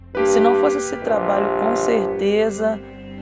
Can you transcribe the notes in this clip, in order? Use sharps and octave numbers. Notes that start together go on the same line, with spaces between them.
G2 A#3 G4 B4
A#1